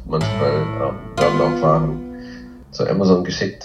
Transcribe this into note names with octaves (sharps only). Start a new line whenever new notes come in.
A2
B3 F4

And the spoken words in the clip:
Manchmal ähm, werden auch Waren zu Amazon geschickt.